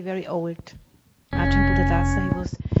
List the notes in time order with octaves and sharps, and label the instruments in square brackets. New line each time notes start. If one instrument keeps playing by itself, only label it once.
[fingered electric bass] F1 [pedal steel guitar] C#4